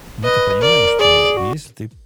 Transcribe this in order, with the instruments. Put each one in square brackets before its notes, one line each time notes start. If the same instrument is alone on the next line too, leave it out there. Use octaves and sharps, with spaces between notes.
[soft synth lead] B4 [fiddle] D#5
[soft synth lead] A#4 [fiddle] D5
[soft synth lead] G#4 [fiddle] D5
[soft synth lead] F#4